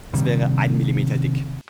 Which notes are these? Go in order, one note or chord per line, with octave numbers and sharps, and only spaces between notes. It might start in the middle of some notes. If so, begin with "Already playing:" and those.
C3 D#3 G3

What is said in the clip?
es wäre ein Millimeter dick.